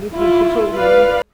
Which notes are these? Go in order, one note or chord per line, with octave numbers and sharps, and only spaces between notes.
E4 F4
B4 D5 F5